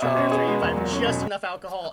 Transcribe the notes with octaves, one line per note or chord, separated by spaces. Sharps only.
B2
C#4
G#4
G#3
E2
F#3
C#4
B2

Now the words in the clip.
Terminator 3 if I Oh. have just enough alcohol.